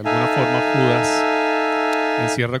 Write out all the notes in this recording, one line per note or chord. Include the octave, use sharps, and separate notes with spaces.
D#4 A4 E5 F5 G#5 A5